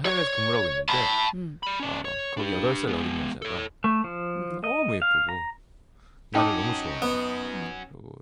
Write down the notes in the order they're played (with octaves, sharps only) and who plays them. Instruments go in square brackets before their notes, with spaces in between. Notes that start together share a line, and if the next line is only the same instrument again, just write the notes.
[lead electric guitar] C#5
A5 B5
D5 B5
C#4 D5
C#5
D4 G4
G#3 B3
A4 C#5
[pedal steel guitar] A3
F3
D#5
F5
A#5
[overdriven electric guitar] C#4 F#4 [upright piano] D#4 [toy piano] G5 A5 D6
[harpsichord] B3